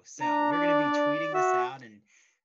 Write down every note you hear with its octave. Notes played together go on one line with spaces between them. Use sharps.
D4 A#5
D5
F#4 E5